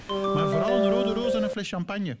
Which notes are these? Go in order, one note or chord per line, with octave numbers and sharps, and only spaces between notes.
G3 C6
D6
D6
E5
G3 D5
C5